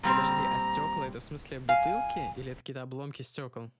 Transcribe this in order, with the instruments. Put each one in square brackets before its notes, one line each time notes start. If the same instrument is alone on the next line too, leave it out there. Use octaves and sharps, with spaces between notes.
[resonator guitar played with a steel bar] A#2 G3 C4 [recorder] A#5
[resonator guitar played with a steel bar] F5 [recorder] G#5